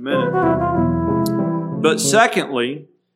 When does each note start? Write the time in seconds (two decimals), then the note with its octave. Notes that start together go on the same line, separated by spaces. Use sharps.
0.10 C3 E3 G3 C4 F4 C5
0.21 B4
0.32 F#4
0.43 E2 C3 E3 G3 E4
0.59 F4
0.74 E2 B2 F#3 E4
1.08 C3 F3 G#3
1.39 E3 G3 C4
1.72 C#3 F3 A3
2.04 C#3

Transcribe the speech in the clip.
minute. But secondly,